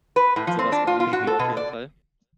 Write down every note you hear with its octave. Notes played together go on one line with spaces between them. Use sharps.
B4
A2
F3
C4
D4
F4
F4
F#4
A4
B2
D5